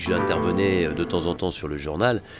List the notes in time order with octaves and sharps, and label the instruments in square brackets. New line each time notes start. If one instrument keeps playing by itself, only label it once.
[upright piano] A2
[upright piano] G2 [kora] B2 B3 G4
[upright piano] A2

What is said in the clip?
J'intervenais de temps en temps sur le journal,